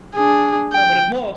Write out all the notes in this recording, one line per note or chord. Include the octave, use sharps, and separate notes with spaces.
D4 G#4
G5